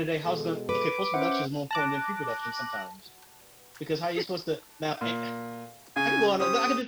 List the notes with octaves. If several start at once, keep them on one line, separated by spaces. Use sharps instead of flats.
B2 G#3 A4
B4 D6
C#4 C5 E5 F#5
A5 D6 F#6 A#6
A#2
C#3 G#5
C#4 G4 C5 D#6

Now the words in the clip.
of the day, how's gonna okay, post production is more important than pre production sometimes because how are you supposed to now? eh, I can go on. I can